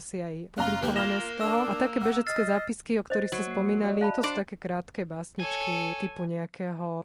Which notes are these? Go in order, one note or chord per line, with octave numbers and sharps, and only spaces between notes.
F#1 F4 F5 A#5 F#6 G7
D#2 A#3 G4 B4
F4 F6 A#6 E7 F7 G7
D4 E6 E7
F#5 E6
D#5 F6 A6 C7
C5 D#5
F#3
A#3 C7
F#4 D5 D#5
F5 A5 B5 F#6
D4 C5 D5
A4 C#5 G#5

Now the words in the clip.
si aj publikované z toho. A také bežecké zápisky, o ktorých ste spomínali, to sú také krátke básničky typu nejakého,